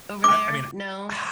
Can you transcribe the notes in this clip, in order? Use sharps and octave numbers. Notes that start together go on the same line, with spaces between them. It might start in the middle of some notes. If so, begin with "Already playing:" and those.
D6